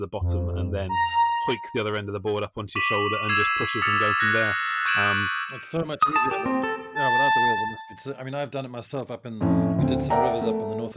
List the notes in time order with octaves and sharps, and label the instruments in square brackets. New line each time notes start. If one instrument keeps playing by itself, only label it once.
[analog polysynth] F2
A#5
[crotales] C#6 D6 B6 D#7 F#7
E6 G#6 C7 E7 F7
D6 D#6 F6 A6 C#7 F7
F#6 G#6 A#6
C#6 G6 G#6 D7 E7 F#7
[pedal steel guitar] D#6
A5
G4
C4
A4
[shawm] A5
[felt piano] F2 A2 C#4
D2 C4
A#4 D5 E5 F#5 G5 A#5
A3